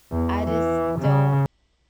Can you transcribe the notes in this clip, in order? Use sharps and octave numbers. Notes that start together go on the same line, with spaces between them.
E2
E3
C#3